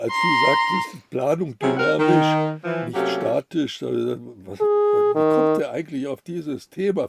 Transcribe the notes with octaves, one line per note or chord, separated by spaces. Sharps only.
A#5 C6
C3 F#3 C#4 E4 G#4
C4 A#4 F#5
D#3
E3 F3
C3 F#3 A3 A#3 C#4 G4
G#4
D#3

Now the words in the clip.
Als du sagtest, Planung dynamisch, nicht statisch. Was, wie kommt er eigentlich auf dieses Thema?